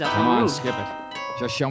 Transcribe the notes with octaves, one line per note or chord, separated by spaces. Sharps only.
B3 D#4 E4 G4 B4
C4 D#4
C#5 B5